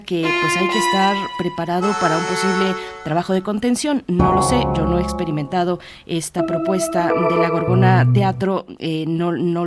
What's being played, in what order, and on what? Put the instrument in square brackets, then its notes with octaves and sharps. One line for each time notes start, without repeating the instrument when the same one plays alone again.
[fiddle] F4
B5
[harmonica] F#3 A4 E6
[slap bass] C#2 [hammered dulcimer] F3 F#3 C#4
[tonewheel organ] E4 E5
A4 B4 E5 D6
B2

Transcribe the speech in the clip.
que pues hay que estar preparado para un posible trabajo de contención. No lo sé, yo no he experimentado esta propuesta la Gorgona Teatro eh, no, no